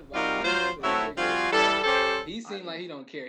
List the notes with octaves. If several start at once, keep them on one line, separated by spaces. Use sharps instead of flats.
C3 G3 D#4 F4 F#4 A#4
F3 F#3 F4 C5
F#3 A3 C4 E4 F#4 C#5
F3 G3 C4 F4 F#4 G#5
E3 G3 E4 A4
G3 C#4 G4 A4 C5